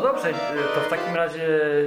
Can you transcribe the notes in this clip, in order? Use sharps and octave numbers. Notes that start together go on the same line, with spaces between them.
B3 D4 D#4
D5 E5 F5 A#5 D6
D#4 A4 B4 D5 D#5 C6
F4 G4 C5 A5 B5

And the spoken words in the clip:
dobrze, e, to w takim razie